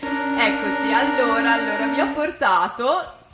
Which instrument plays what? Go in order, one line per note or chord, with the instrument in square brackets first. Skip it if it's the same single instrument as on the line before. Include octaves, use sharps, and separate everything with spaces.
[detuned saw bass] C#4 [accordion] D4 A#4 A#5